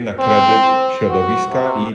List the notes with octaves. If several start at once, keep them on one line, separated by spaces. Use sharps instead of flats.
C4
F#4
C3